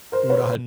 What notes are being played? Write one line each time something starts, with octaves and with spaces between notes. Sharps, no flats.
A#4 C5
B4 C#5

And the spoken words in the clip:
oder halt mhm.